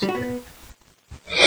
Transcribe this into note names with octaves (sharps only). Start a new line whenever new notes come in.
G3
F#4
B3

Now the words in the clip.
れないで